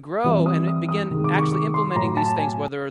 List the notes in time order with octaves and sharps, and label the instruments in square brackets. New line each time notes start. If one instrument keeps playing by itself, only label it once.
[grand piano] E3 G3 C4 E4
D#6
D#6
D#6
C3 D#3 G#3
D6
C#6
C#6
C6
A2 F#3 A3 A#5
A5
G#5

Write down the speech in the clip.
grow and begin actually implementing these things, whether